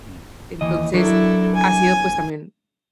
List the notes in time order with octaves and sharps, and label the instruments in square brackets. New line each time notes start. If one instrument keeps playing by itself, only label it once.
[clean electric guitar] D#2 E3 D#5
[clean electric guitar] F#3 D4 A#4 [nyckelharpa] E4 A4
[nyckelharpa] G#5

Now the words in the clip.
Mm. Entonces, ha sido pues también